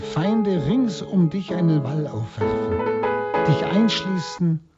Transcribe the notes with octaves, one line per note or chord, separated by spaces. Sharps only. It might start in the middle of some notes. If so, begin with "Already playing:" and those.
Already playing: C#3 G#3 C#4 A4
G#4
D3 A3 C#4
E3 G#3 C#4
A2 G#3 B3 A4
A4
B4
A4
G#4 B4
E3 A3 C#4 G#4 B4